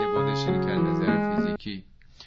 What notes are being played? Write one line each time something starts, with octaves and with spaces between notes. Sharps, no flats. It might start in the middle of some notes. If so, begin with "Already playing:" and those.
Already playing: G#4
C#3
F#3
E3
G#3
G#3